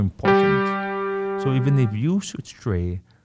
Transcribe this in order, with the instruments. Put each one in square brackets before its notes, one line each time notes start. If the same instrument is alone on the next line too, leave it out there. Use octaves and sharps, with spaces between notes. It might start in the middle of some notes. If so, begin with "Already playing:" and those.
[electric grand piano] G3 G4